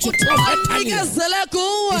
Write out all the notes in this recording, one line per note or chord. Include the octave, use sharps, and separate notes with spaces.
C7
G#6
D6
B5
E6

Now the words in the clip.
to Prophet Daniel. He